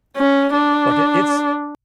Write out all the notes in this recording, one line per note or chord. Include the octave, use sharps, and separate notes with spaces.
C#4
D4